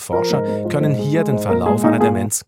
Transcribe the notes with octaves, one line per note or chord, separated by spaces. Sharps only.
F3 A#4
G#2
G#2
F3
G#2
G#3
G#3
G#2
A#2 A#4
G#3 G#4
A#2 D#4
A#2 G#4